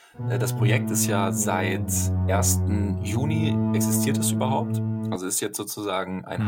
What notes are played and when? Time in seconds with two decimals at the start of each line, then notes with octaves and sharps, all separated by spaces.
0.16 B2
0.56 A2
1.37 G#2
1.77 F#2
2.97 A2
4.58 A2